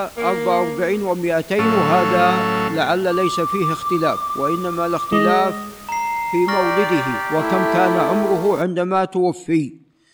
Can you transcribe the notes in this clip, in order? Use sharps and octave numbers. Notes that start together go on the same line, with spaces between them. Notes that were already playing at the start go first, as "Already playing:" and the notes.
A#3
A2 F#3 A3 C#4 A4 F5
D6
G#3 D#5
A#5 C7
G4 D5 C#6 F6 A#6
A3 E4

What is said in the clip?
أربع وأربعين ومائتين وهذا لعل ليس فيه اختلاف وإنما الاختلاف في مولده وكم كان عمره عندما توفي.